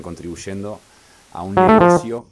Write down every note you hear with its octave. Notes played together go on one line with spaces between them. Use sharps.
F#3
A3
F3